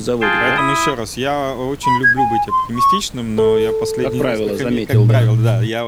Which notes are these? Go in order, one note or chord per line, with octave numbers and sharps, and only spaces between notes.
F4 G#4 G5 A5 C6
E4 D#6
B5
G#6
G#5
C6
C#6
A4
A#2